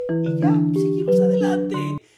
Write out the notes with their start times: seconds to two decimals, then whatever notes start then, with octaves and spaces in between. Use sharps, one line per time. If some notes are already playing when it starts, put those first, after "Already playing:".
Already playing: B4
0.09 E3 E4
0.26 D3
0.42 E3 D4
0.76 G4
1.08 F#3 B4
1.41 D4
1.74 D3 C6